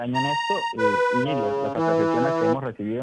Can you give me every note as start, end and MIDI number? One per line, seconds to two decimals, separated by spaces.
0.14 0.71 82
0.78 1.23 71
1.24 1.73 49
1.77 2.52 52